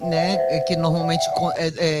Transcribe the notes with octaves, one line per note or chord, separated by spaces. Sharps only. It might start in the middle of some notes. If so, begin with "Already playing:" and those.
Already playing: B4 D5 E5 G5
D5 F#5
C5 E5
D5 F#5
E5 G5
D5 F#5